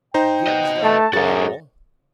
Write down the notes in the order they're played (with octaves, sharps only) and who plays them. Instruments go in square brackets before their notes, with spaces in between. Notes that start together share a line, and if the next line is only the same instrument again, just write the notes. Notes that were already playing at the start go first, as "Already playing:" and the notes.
[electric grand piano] D#4 C5 A#5 [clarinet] G5
[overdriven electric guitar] B4 D#5
[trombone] A3 [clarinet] A5
[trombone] F#2 [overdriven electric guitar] F#4 A4 [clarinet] G#4 [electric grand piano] A6